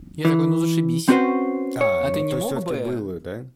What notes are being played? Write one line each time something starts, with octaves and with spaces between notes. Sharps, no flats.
E3
C4 C#4 F#4 B4 C5
C#5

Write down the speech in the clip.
Я такой, ну зашибись. А ты не то мог бы- было, да?